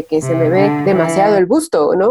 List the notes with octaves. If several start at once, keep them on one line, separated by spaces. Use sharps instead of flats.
C3
D3
E3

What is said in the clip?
que se me ve demasiado el busto, ¿no?